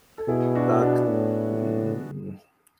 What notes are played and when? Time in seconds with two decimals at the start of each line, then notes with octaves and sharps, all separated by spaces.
0.18 A4
0.28 B2 E4 G#4
0.55 D4 F#4
0.82 B3 D4
1.10 A2